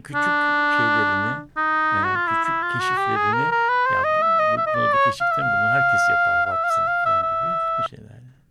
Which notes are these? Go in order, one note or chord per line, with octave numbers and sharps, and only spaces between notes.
D4
D#4
F#4
F4
E4
E4
F4
F#4
G4
G#4
A#4
A#4
B4
C5
D#5
E5
D#5
E5
D#5
D5
C#5
F5
E5
F5
F5
E5
F5
E5
F5
E5
E5